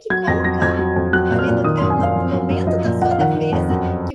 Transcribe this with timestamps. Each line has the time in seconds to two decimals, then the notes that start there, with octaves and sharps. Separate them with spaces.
0.10 F#3 G#6
0.27 F2 A#6
0.44 F#3 A#6
0.62 F2 G#6
0.79 F#3
0.96 F2
1.13 F#3 F#6
1.30 A#2
1.39 F6
1.47 A#2
1.64 D#3 D#6
1.78 F#2 C6
1.90 G#5
1.99 F#2 F5
2.16 F3
2.33 F#2
2.50 F#2
2.67 F3 D#5
2.84 A#2
3.01 F3 F#5
3.11 F5
3.18 D#3 F#5
3.35 D#3
3.52 F2
3.70 F#2